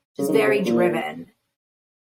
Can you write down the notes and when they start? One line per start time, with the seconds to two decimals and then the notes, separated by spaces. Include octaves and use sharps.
0.19 C#3
0.28 D#3
0.33 C#3
0.46 C3
0.66 A#2